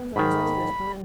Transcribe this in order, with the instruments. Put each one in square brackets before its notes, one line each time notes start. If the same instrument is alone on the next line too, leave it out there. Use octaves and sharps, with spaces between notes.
[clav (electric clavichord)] G#2 D#3 [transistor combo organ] B5